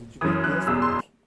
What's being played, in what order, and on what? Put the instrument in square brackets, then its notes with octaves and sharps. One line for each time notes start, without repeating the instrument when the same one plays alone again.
[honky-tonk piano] F#2 E3 D#6
F#6
E2 B2 E6
C6